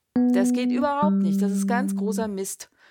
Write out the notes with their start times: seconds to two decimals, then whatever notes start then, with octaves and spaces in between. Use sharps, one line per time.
0.16 B3
1.03 G3